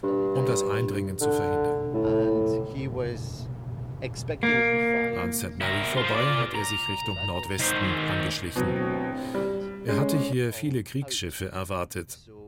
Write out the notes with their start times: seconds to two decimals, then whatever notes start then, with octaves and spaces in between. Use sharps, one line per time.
0.03 G2
1.21 D3
1.93 A2
4.43 A#3
5.61 E4 A#4
5.97 F4 C5
6.15 F4 D5
6.55 A#5
7.60 D#3 C5
8.56 A1 D2 B2 F#3 C4
9.35 G3
9.88 G#3 C#4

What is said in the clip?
um das Eindringen zu verhindern. An St. Mary vorbei hat er sich Richtung Nordwesten angeschlichen. Er hatte hier viele Kriegsschiffe erwartet,